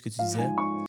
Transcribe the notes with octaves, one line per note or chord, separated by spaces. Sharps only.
F3 F5
G#2 G#5
G#2 C#6